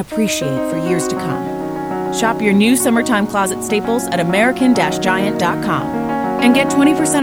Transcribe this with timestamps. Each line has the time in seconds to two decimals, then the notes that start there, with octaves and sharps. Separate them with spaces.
0.11 D#4
0.27 D#4
0.41 C4
0.57 D#4
0.72 C4
0.86 F#4
1.01 F#4
1.17 F#3
1.31 C#4
1.46 D#3
1.60 D#3
1.76 C#4
1.91 F#3
2.06 C#4
2.20 D#3
2.36 C#4
2.51 A#2
2.66 F#4
2.80 F#4
2.96 D#4
3.10 G#3
3.25 D#4
3.40 F#4
3.55 A#2
3.69 F#3
3.85 C#4
4.00 F4
4.14 F4
4.29 F#3
4.44 F4
4.60 C#4
4.75 F#3
4.90 D#3
5.04 A#3
5.19 D#3
5.35 D#3
5.49 D#3
5.64 D#3
5.79 C#4
5.94 A#3
6.09 C#4
6.24 F#3
6.39 C#4
6.53 D#3
6.69 F#4
6.83 F#4
6.98 D#3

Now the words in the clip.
appreciate for years to come. Shop your new summertime closet staples at American-Giant.com and get 20%